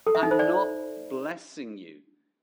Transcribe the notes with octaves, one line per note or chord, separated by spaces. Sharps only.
A4
E5
D#4
C5
D5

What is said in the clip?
I'm not blessing you.